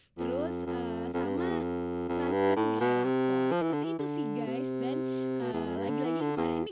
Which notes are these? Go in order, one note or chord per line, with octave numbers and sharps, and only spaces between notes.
F2
F2
F2
G2
F2
E2
F2
F2
G2
A2
B2
C3
F3
E3
D3
E3
D3
C3
B2
E2
F2
G2
D3
E3
D3
E2